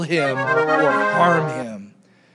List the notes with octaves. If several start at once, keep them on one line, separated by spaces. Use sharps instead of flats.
F5
C3 D#5
C#5
D#3 C5
A#4
C#4 D#5
C#5
G#3 C5
C5
C3
D#3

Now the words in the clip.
him or harm him.